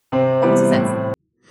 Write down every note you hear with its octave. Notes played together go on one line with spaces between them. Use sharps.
C3 C4
E3 G3 B3
A2 C4